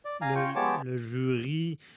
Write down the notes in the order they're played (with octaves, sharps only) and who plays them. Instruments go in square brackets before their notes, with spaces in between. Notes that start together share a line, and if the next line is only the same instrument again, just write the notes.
[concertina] D5
F5 G#5 A#5
F4 G5 C#6
G#3 B3 G4 C#5 A5 D6